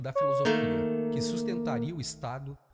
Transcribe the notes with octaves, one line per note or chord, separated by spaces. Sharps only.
C#5
D#3 A3 A#3